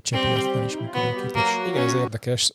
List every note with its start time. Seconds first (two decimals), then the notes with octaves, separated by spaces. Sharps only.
0.13 G3 C4 G4
0.70 D#4
0.77 E4
0.86 F4
0.94 F#3 B3 F#4
1.15 G3 G4
1.35 F#3 A#3 F#4
1.76 C#4